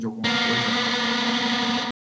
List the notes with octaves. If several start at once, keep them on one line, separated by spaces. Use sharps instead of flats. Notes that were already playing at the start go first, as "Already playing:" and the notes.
A#3 B3